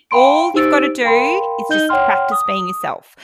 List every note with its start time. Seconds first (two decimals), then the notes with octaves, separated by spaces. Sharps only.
0.11 F5 G5 B5 C6 D7
0.54 D#4 G4 C5 E6 A6 D7
1.03 A#4 F5 G5 B5 C6
1.69 D#4 D#5 G6 G7
1.89 C#5 F#5 G5 C6 F6
2.32 D#6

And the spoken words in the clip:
All you've got to do is just practice being yourself.